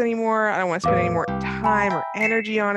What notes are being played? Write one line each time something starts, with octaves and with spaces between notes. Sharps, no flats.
E2 A2 B4 F5 D6
C2 G4
G#5 B5
E5 G5 A#5
C7 C#7 E7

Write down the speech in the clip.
anymore. I don't want to spend any more time or energy on